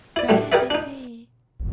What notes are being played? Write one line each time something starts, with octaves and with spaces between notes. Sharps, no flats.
E4 D5
F#2 A2 G3 A3
G4 G#4 A#4 B4 D5 E5
D4 D#4